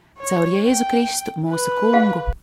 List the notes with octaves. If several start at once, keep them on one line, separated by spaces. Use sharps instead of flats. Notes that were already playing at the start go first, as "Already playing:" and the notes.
C#5
G5
B4
G#4 F5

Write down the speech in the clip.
Caur Jēzu Kristu, mūsu kungu.